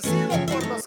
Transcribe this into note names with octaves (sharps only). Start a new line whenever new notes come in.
E3 A3 B3 C#4
C#3 F3 C#5 E5 F5 G5
E4 F#4 C5 E5
A3 D#4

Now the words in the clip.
sido por los